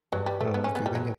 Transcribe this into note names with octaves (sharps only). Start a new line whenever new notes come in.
G2 F#3
G3
A3
B3
C#4
B3
G3
A2 F#3